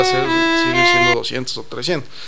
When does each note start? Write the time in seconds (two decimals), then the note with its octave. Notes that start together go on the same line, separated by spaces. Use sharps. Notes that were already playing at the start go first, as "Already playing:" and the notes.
Already playing: F#4
0.27 E4
0.75 F4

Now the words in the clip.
a ser seguir siendo 200 o 300.